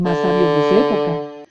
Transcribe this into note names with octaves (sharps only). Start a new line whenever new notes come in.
D3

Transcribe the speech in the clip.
más sabios de su época,